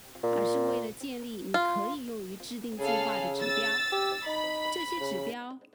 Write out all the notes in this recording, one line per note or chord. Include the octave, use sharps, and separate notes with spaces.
A#2
F4
C#3 G#4 A4 F5
E6 A6
G4
D#4 B5
C#3